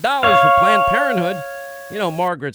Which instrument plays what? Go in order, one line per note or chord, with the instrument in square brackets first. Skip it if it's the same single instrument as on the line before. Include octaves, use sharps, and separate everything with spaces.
[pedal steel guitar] C#5 F5